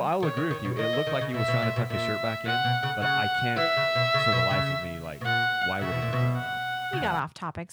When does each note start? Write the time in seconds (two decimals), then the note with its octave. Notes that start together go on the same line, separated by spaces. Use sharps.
0.23 D#3 C#5
0.37 D#3
0.51 D#3
0.65 B2
0.78 D#3 D#5
0.93 E3
1.07 D#3
1.21 C#3
1.34 B2 E5
1.48 B2
1.62 A#2
1.76 B2
1.90 A#2 E5
2.46 A#2 F#5
2.65 B2
2.83 C#3
3.02 C#3 F#5
3.57 E3 E5
3.76 C#3
3.95 B2
4.14 C#3
4.32 B2
4.50 C#3
5.21 B2
5.25 A#2 F#5
5.81 C#3 E5
5.92 B2
6.02 A#2
6.13 B2
6.37 F#5
6.93 C#3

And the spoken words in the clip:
I'll agree with you. It looked like he was trying to tuck his shirt back in, but I can't, for the life of me, like, why would he be doing that? we got um, off topic.